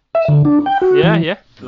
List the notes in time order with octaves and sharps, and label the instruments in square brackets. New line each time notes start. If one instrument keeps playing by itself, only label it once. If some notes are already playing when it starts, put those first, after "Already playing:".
[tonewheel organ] E5
D3
D4
G5
F#4
E3